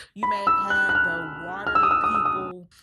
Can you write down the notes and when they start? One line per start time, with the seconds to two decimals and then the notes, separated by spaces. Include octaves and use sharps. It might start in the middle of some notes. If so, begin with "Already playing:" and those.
0.23 B5
0.47 E6
0.70 F#6
0.89 F#6
0.95 F6
1.67 F6
1.75 E6
1.83 D#6
1.91 E6
2.04 D#6
2.15 E6
2.25 D#6